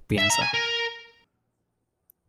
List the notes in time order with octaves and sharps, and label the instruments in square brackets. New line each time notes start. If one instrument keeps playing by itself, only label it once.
[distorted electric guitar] E5
A#5
G#5
A#4